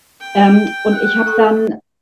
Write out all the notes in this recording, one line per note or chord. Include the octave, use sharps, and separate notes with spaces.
G5
F#5
A4 A#5 C#6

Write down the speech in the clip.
Ähm, und ich habe dann,